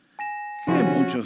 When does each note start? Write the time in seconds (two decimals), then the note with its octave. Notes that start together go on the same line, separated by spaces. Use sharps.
0.19 G#5 A#6 E7
0.68 C3 F3 C#4 F#4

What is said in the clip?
que muchos